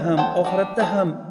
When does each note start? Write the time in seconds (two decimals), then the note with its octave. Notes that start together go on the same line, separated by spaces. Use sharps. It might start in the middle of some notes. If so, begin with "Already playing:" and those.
0.17 A4 C5 C#5 F#5 G5
0.44 G3 D4 F#4
0.79 C4 G#4 A4 A#5